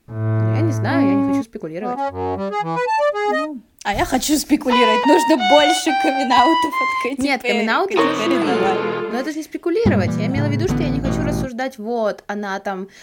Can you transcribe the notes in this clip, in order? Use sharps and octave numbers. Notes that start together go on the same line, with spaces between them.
A2
C#4
B3
C#4
F#2
G3
G#4
E3
B4
A5
D5
G#4
D#5
B4
A#5
F#5
G5
B5
C6
B2 E3 C4 A#4 C#5
G#3 A3 F4 A4
G2 A#2 G3 G#3
A#2 E3 G3
A2 C#3
A1 D3 B3
A1 G2 B2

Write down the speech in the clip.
ну я не знаю, я не хочу спекулировать. Ну, а я хочу спекулировать. Нужно больше камин от Кэти Нет, камин нужны. Давай. Но это же не спекулировать. Я да. имела в виду, что я не хочу рассуждать, вот, она там...